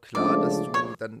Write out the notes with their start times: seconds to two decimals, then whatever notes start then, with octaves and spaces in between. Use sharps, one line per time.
0.14 C#2 C#3 F3 A3 D4 D5
0.74 C#5